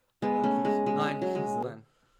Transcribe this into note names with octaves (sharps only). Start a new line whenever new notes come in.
G#3 B3
A3 C#4
G#3
G#3
G#3
F#3
G#3